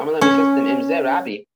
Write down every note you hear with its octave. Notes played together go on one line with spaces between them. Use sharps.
C#4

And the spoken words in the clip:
Amar Lemi says to him, Imzeh Rabbi.